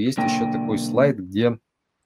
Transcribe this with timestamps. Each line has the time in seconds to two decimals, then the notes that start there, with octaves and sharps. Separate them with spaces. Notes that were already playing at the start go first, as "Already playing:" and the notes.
0.17 B1 D3 A#3 G5